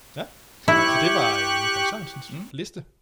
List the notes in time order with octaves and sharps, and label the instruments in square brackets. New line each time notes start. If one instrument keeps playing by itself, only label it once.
[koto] E4 [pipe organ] G4 C#6 F#6